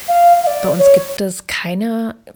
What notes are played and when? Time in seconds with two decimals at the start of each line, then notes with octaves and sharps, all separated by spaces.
0.08 F5
0.43 F5
0.47 D5
0.79 C#5